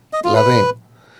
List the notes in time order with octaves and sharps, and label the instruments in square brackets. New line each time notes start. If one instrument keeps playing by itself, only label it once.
[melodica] D#5
F4
B4